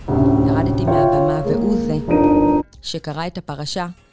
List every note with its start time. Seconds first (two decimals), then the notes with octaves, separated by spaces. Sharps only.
0.08 D2 A2 C3 C#4
0.87 F4 C#5 E5 G5
1.44 G#3 A#3
2.08 G1 F2 D4 D#4 A#4 D#7